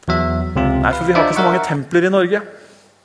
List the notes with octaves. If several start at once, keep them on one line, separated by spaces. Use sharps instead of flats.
E2 F#3 E5
C#2 C3 F4
B4 F5
D4 D#4 F4 C5 D5 E5
A#4 E5 F#5 C#6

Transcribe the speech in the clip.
Nei, for vi har ikke så mange templer i Norge.